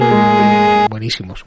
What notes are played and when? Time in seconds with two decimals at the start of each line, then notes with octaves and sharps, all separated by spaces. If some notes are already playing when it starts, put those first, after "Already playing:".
Already playing: A#3 G#4
0.11 G#3
0.40 G#3